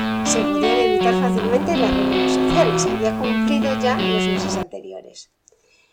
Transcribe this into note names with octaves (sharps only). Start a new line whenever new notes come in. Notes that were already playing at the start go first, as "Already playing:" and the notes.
Already playing: A2
D4
F#4
F#3
G2
C4
F#4
E3
A2
A3
A2
F#3
G2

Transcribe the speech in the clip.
se podían evitar fácilmente las reuniones sociales. Había cumplido ya los meses anteriores.